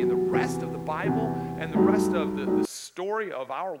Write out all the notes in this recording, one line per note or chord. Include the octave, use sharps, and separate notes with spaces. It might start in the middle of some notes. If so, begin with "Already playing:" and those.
Already playing: F#2 E3 G3 B3
E2 C3 E3
E2 C3 E3
G2 F#3 A3 D#4 G4
F#3 A3 D#4 G4